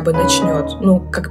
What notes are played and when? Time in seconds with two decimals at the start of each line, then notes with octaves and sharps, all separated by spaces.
0.14 D#2 C#3 G#3 C#4 B4
0.42 D#5